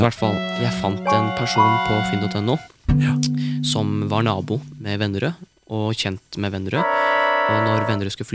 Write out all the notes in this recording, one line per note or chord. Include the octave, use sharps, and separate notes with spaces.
F#3 E5
C#5 F5 F#5 G#5 C#6
A5 B5 C#6
D3 B3
C4 D4 A#4 C#5 E5 B5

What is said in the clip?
Ja. hvert fall jeg fant en person på finn.no Ja. som var nabo med Vennerød, og kjent med Vennerød. Og når Vennerød skulle